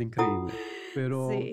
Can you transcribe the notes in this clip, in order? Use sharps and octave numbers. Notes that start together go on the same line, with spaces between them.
E4 F4 A4 F#5 A#5 D#6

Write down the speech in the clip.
increíble. Pero